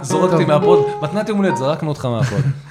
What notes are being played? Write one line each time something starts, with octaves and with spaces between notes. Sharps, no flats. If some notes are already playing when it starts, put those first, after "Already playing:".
F#3
G#4
A#5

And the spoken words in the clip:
זורק. אותי מהפוד, מתנת יום הולדת, זרקנו אותך מהפוד.